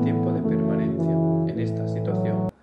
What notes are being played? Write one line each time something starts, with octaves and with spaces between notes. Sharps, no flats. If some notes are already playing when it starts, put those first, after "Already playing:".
Already playing: A2 E3 B3
F#2 C#3 E3 A3
E3
A2 E3
F#3